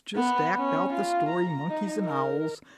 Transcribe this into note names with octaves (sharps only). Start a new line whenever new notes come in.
B3
C#4
F4
A#5
D#4
A#4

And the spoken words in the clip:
Just act out the story, Monkeys and Owls.